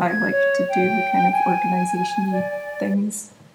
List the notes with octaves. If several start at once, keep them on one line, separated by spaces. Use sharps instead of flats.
G#6
C#5
G5
G#5
D5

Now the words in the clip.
I like to do the kind of organisation things.